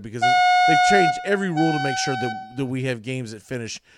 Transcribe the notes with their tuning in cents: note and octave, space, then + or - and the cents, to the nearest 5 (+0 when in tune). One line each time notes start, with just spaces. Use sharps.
F#5 -35
F#5 +45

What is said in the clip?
Because they've changed every rule to make sure that that we have games that finish,